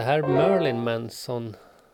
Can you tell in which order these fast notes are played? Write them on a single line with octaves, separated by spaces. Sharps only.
C5 F#4 A#4 E5 G4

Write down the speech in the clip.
här Merlin Manson?